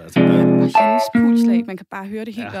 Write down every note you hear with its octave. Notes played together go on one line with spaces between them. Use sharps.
C3 F3 G#3 D4
C#5 E5 A5
A#3